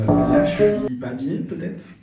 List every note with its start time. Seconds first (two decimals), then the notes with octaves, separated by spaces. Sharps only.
0.08 A#1
0.33 D5
0.59 G#3